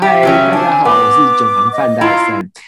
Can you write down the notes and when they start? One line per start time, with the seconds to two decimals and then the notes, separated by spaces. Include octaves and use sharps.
0.02 G4 E5
0.23 C#3 F#3 C#4
0.53 C4 D4 G#5
0.85 B3 D6
1.73 D#5
2.01 E4 F4 A#5